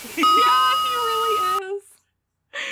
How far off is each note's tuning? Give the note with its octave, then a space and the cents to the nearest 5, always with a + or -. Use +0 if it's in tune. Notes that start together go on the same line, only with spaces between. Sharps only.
D#6 +20